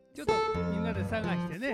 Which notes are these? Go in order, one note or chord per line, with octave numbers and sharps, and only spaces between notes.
A4
F2
G2
F2
F3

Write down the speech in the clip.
ちょっとみんなで探してね。